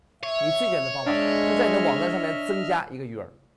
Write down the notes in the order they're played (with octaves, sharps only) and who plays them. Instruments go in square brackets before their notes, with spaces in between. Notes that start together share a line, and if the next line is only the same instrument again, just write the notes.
[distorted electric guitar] C#5 [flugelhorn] E5
[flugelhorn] G#3 [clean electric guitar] D4 [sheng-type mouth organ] D#5 E5 F6